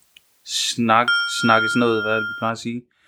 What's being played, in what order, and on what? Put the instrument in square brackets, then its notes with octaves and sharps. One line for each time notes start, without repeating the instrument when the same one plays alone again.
[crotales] F6